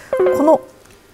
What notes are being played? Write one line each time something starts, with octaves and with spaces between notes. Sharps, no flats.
C5
F#4
C5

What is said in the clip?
この